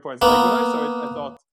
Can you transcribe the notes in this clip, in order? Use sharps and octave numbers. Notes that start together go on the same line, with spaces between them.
A#3 B3